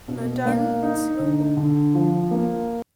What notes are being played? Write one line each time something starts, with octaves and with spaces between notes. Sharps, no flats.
B2
A#3
D#4
D3
D3
F3
A#3